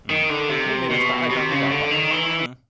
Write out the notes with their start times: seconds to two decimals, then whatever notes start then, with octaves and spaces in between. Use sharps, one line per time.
0.10 D#3
0.30 D3
0.49 C3
0.90 B2
1.30 C3
1.51 C#3
1.71 D3
1.91 D#3
2.11 E3